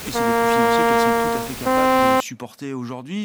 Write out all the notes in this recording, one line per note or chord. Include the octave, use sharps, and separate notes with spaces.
A#3
C4